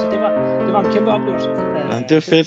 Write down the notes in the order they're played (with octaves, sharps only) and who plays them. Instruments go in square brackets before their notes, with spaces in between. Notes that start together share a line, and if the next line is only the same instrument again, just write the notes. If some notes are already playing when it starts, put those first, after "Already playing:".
Already playing: [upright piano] A3 [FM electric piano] C5 D#5
[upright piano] D#4
C3
A3
[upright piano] A3 [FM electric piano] A4 C5
[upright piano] C3
D#4
F#3